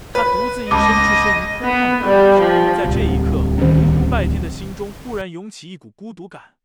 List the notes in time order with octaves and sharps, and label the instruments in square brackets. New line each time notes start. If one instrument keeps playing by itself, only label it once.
[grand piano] B4
[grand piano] C#2 [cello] D#5 [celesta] A5 D6
[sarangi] B3
G3
F3
[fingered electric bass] D1 C2 C3
[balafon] D#3 C#4